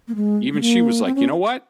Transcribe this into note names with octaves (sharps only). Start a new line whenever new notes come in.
A#3
G#3
G#3
A#3
C4
C#4